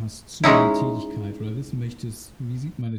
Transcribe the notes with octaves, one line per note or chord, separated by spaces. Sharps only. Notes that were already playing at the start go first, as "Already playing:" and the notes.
G#3 C#4 D#4 E4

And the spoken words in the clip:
hast zu meiner Tätigkeit oder wissen möchtest, wie sieht meine